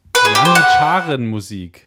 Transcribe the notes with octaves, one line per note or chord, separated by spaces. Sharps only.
B4
G#4
G4
C5
F#5